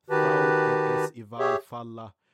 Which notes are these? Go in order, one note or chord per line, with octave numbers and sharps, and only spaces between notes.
D#3 F#4 G4 B4 A5
G4 G#4 C#5 E5